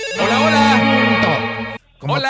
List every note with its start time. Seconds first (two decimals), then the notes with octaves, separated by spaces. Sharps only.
0.18 A2 A#3 A#4 C#5 D#5 G#5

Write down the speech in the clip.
Hola, hola. Punto. Como Hola.